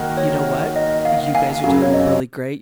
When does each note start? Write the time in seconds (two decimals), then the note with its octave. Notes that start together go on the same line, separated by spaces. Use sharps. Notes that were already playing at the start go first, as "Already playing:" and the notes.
Already playing: D#3 A#3 F#4 A#4
0.17 C#5
0.76 D#5
1.05 F5
1.35 F5 G#5
1.64 F#2 C#3 F#3 F5
1.82 C#5
1.93 D#5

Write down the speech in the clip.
you know what, you guys are doing really great.